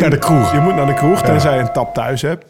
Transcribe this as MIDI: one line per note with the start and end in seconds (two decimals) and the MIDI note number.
0.21 1.75 65
0.21 1.75 73
0.21 1.75 76
0.21 2.11 77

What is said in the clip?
naar de kroeg. Je moet naar de kroeg, tenzij je een tap thuis hebt.